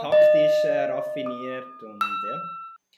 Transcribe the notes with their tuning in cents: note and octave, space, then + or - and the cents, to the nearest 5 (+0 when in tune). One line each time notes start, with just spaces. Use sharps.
D#5 -40
D#6 -35
E6 +25